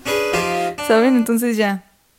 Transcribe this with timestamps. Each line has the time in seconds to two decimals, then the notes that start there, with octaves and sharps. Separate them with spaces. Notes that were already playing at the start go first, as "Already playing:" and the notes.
0.06 C#4 D4 G#4 B4
0.33 F3 D#4 F4 G4
0.78 D4